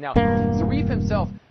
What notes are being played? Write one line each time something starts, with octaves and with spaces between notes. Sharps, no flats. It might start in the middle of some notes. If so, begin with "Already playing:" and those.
E1 G2 A#3